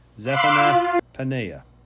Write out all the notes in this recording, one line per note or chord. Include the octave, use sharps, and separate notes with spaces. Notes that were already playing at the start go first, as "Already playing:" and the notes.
F5 B5 C6 D6 E6 F#6
F4